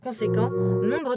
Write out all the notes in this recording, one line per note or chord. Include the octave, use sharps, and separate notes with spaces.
A#2 F3 F#4 A#4
A#2 F#3 F#4 A#4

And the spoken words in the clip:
conséquent, nombre